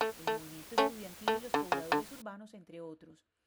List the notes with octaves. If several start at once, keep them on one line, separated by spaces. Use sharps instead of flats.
A3
A3
A3 C#4
A3
D3
C#3
D3